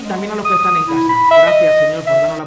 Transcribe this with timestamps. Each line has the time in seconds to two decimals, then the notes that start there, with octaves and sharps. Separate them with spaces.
0.04 G#3
0.45 D#6
0.58 D#6
0.87 E4
1.09 B5
1.31 E5
1.46 D#5
2.07 E5